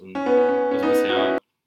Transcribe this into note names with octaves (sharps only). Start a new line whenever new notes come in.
C#4
B3
C#4
C#4
C#4
B3 D#4
F#4
C#4 E4